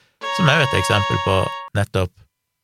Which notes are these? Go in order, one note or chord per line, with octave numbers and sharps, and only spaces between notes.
C#5 A#5